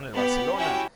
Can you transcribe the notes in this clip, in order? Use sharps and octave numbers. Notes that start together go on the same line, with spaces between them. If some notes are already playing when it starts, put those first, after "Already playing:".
B3 G4
C#4 E4 F#4 G4 G5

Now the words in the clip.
en el Barcelona.